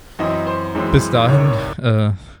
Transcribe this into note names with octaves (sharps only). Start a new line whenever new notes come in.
F#2 E3 C4 D#5
C5
F#2 E3 G#3 C4
C2 C3 D#3 C#5
C#5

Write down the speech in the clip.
Bis dahin äh,